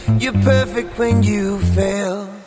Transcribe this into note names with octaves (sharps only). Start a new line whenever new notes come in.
A2
G2
G2
F2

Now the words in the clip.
You're perfect when you fail.